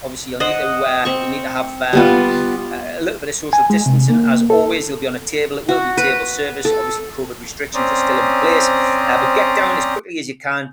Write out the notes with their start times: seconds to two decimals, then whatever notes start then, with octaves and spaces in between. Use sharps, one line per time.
0.40 C5 D#5 F#5
1.05 C4 C#6
1.93 G3 B3 F4
3.53 G#5
3.70 G#3
3.86 C3
4.10 A#3
4.50 A4
5.69 F#4
5.97 B4
6.65 A4
7.74 C4 C#4 C5 D5 A#5 D#6